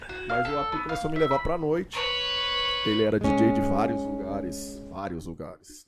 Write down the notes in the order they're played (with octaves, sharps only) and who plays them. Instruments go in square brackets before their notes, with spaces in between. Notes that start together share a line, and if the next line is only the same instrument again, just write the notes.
[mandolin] F#4
F5
A4
B3
F5
E5
B5
[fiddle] B4 C#5
[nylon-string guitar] G#3 C#4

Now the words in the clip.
Mas o Arthur começou a me levar pra noite. Ele era DJ de vários lugares, vários lugares.